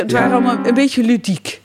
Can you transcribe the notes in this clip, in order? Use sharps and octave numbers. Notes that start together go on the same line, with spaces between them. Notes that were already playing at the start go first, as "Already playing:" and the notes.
G3 C4 C#4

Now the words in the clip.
Het waren allemaal een beetje ludiek.